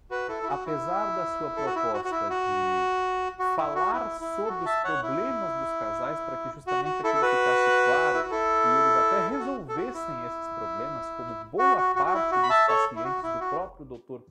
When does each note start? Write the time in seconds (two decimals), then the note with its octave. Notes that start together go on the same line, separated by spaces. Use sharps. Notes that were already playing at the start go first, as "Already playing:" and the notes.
0.11 F#4 B4
0.29 E4 A4
0.43 E4
0.48 F#4
0.66 E4
1.57 A4
1.66 F#4
1.75 E4
1.94 F#4
2.05 F#4
2.12 E4
2.30 F#4
3.39 F#4
3.57 E4
3.75 F#4
3.93 E4
4.21 E4
4.44 A4
4.49 F#4
4.66 E5 A5
4.84 C#5 F#5
5.03 E4
6.67 F#4
6.85 F#4
7.04 E4 A4
7.14 A4
7.22 F#4 B4
8.14 E4
8.23 F#4
8.31 E4 A4
9.31 A4
9.40 F#4
9.69 A4
9.76 F#4
9.94 E4
11.58 F#4
11.77 F#4
11.96 F#4
12.06 F#4
12.14 E4
12.31 F#4
12.43 B5
12.50 E5 A5
12.68 A4 C#5
12.96 E4
13.04 F#4
13.23 E4
13.41 F#4